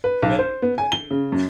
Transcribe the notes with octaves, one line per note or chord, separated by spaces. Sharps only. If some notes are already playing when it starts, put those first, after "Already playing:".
B4
B1
C5
B3
G#5
G7
C#3
F#2